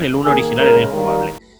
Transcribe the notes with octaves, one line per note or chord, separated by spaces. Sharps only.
D#3 A#3 G#4
C#3 G#3 A#4
D#3 G3 A#3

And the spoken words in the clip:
en el 1 original era injugable.